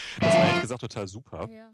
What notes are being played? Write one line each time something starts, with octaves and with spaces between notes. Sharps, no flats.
G2 D3 F3 E5
F4 F5
F4 F5